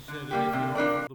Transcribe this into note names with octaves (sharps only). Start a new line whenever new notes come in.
D3
G3 A#3 G4
C3
F3 D4 A#4 D5